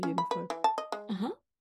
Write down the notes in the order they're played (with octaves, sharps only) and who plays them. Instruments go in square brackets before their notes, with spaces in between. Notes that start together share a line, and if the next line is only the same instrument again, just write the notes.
[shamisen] C#4
B5
B4
E3
A5
D#5
G#3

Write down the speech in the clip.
jedenfalls. Aha.